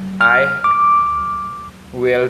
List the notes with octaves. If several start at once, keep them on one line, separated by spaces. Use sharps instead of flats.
F6
D6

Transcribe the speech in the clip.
I will